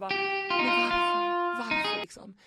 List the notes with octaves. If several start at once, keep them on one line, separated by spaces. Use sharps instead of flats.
G4
F4
D#4
F4
F4
D#4
G#4